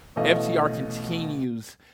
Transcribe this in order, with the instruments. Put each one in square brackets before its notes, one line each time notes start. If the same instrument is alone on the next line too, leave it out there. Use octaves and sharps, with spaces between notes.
[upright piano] A1 B2 A3 F#4 D#5 F5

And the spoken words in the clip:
FTR continues